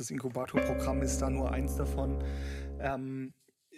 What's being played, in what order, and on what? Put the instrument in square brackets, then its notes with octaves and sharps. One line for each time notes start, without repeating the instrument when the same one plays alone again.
[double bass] C#2 [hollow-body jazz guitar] C4 C#5 D5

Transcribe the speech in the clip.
Das Inkubatorprogramm ist da nur eins davon. Ähm,